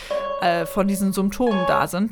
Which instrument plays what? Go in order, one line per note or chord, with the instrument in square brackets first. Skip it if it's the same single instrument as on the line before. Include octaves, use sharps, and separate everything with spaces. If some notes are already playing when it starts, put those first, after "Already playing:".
[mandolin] C#5 [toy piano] D5
[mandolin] C#5 G#5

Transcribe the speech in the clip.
äh, von diesen Symptomen da sind.